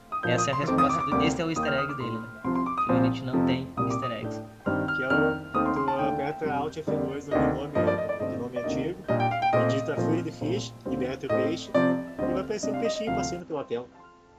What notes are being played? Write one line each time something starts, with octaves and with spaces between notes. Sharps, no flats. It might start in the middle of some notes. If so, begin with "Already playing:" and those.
D#6
A#2 F3 A#3 D4 G6
D#6
C6
F2 D#3 A3 C4 D6
D#6
D6
D6
D2 C3 G3 A#3 D6
D#2 D#3 A#3 D#6
G6
F6
D#6
D6
A2 A3 D4 C6
C2 C3 F3 C6
C6
D6
D#6
C2 A#2 F3 C4
F2 C3 F3 A3
C2 A#2 G3 A#3 D#6
D6
D#6
A2 A3 D4
G2 D#3 G3 C4 F6
F6
F2 D#3 A#3 D4 F6
D#2 D#3 A3 C4 D#6
C6
C6
A5
D#2 D3 A3 D4 G5
F2 C3 G3 D4
F2 D3 G3 A#3
D2 C3 D#3 A#3 D4 D#5
G2 F3 A#3 D#5
D5
D#5
D5
G2 D3 A3 C4 D#5
D5
D2 C3 D#3 A#3 D4 D#5
A#2 G3 D4 D#5
G5
F5
G5
A#2 A3 C4 D#5
A#2 F3 A3 C4
C2 A#2 A3 C4
D#2 D3 G3 C4
A2 A3 C4 D#5
C3 F3 C4 D5
D2 D3 G3 C4 D#5
C3 G3 D4 D#5
F5
D#5
D#5
D2 C3 F3 F5